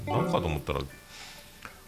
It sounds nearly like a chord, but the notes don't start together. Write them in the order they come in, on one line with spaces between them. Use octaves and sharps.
D4 F#4 C3 E3 F3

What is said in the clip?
なんかと思ったら